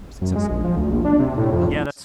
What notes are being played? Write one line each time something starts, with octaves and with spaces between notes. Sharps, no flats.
F#2
G#3
A#1
F3
D2
A#1
D4
C3
A2
F2
F1